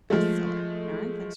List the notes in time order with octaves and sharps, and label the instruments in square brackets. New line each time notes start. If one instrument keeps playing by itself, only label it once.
[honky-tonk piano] F3 G#3 A3